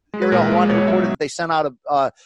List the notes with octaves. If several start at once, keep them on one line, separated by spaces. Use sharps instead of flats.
G#3
B4
A#2 A#4
G#3 B4
B2 C#5
F#3 E5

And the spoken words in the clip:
Ariel Helwani reported that they sent out a, uh,